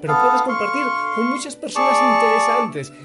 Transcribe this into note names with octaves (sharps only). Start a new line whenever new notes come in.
B3 A4 F5
F5 C6 C#6
G#4 D5 A5 C#6